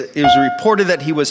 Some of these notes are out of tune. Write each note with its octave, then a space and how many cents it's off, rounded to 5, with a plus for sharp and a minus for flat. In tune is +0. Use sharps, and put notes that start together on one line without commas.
F5 +35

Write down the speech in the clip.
it was reported that he was